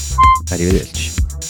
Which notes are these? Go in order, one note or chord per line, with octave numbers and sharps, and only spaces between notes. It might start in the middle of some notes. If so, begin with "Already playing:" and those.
C6